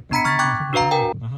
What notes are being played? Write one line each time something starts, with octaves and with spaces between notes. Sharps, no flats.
B3 D4 A#5 B5 B6 C#7
C#6 F6 G#6 A6 B6
G5 C#6 D6 F#6 G#6
D4 F#4 B4 F5 A#5
A#4 G5 G#5